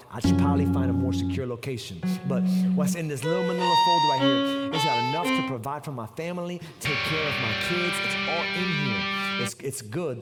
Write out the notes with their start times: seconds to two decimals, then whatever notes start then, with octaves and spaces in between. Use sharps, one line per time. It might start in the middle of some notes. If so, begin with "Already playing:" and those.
0.24 F#2 F3 C#4
2.02 F#3
3.22 B4
3.59 A#5
4.19 C#4
4.72 A4
5.24 C4
6.86 G3 C#5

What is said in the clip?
I should probably find a more secure location. But what's in this little Manila folder right here? It's got enough to provide for my family, take care of my kids. It's all in here. It's it's good.